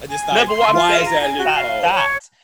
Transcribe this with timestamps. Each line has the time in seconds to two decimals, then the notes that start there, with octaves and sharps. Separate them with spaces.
0.10 G#5
0.47 C6
0.73 F4
1.05 A#5
1.21 G#5
1.39 F#4
1.55 F5
1.93 C#5